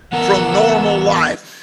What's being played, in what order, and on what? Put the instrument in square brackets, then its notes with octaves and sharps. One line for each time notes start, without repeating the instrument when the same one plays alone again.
[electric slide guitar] E3 B3 A#4 [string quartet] F#5 E6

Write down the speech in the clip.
from normal life,